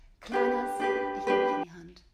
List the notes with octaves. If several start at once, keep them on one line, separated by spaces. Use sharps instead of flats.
D4 G4 B4
D4 G4 B4
D4 G4 B4